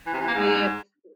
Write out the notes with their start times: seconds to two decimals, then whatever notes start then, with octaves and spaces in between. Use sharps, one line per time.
0.06 E3
0.13 C3
0.20 E3
0.27 A#3
0.34 G#2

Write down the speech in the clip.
da je